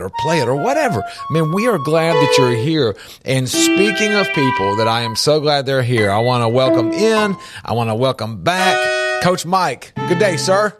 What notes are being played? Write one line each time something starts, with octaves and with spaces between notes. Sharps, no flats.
A#5
F5
C#6
A4 B4
E4 G4 E5
G6
B5
B6
E4
C6
F#4 D#5
C3 G#3 C#4 A4